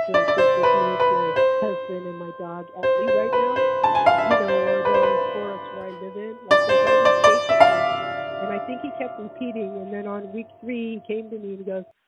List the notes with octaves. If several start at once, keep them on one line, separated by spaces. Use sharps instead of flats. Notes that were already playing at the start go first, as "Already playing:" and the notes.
Already playing: E5
D5
D5
C5
B4
B4
C5
C5
C5
B4
C5
A5
G#5
F5
E5
D5
C5
C5
B4
C5
B4
D5
C5
C5
D5
D5
E5
F5